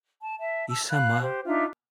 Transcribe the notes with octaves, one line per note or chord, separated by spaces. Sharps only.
A5
E5 A5
A5 E6
F5 B5 F#6
G4 C5
D4 D#4 F4 E5